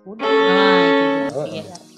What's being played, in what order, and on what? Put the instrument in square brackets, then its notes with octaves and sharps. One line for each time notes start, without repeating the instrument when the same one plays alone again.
[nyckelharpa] C#4 A4